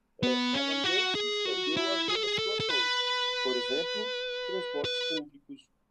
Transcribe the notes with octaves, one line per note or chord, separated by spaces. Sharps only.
B3
C#4
F#4
G#4
F#4
E4
G#4
A4
G#4
A4
A4
B4
B4